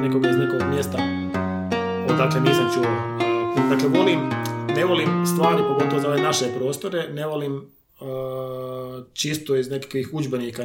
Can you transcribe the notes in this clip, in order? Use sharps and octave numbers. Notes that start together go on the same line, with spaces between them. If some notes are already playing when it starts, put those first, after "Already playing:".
Already playing: C3
F4
F#2
C#4
F#2
A#3
D#3
F4
A#2
F4
C3
D#4
A#2
F4
F3
G#4
C#3
F#4